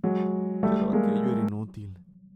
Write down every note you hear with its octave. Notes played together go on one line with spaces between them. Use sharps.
F#3 G#3
G3 A3
G#3 A#3